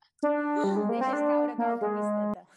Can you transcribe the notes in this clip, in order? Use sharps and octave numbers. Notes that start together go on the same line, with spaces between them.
D4
G3
G#3
A#3
C4
D4
A#3
G#3